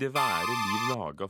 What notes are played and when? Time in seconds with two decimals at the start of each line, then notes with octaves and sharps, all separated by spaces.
0.15 A5 C6 D6 D#6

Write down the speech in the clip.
det være liv laga